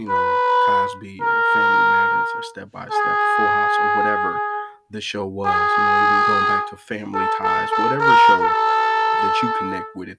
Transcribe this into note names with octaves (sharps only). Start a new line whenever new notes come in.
B4
A#4
G#4
G#4
A4
A4
A4
A#4
A4